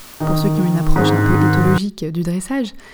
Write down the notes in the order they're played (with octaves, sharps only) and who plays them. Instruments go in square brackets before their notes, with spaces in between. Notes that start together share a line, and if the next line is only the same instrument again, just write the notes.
[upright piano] D#3 D#4
D#3
G#2
D#3